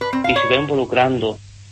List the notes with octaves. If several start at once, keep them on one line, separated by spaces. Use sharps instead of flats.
B4
C4
F5
C#5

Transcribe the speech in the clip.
y se va involucrando